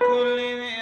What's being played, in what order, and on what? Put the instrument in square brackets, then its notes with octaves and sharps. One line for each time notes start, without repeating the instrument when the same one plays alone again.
[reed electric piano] B4